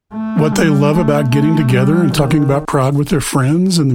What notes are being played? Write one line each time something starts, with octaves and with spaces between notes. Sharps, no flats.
A3
G3
A3
A3
G3
D#3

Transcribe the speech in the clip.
what they love about getting together and talking about prog with their friends and the